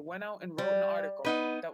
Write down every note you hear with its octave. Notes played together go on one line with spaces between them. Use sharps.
G3
B3 D#4 B4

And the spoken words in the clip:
went out and wrote an article that